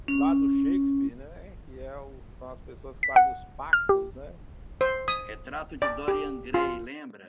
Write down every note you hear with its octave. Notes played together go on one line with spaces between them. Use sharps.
C#4
B6
F#5
F6
G4
C5
D#6
D5
G4
F4